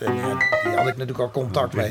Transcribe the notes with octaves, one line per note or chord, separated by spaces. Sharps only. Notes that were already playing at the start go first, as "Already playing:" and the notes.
B2
C3
B6
D#5
F4
F5